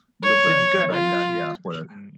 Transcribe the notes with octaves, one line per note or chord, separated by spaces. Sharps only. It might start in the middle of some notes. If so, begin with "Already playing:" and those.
C#5
F4